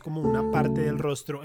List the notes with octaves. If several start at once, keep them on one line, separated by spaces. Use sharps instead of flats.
D2 A4
C#3 F#3 A3